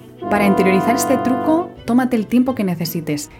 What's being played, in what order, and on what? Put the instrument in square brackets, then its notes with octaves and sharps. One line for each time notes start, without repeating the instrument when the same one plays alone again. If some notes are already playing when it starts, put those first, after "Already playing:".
[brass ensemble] G1 G2 B3 E4 F4